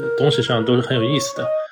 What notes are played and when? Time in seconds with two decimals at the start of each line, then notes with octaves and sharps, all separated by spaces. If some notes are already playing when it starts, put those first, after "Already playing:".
Already playing: A#4
0.92 C#5
1.35 D#5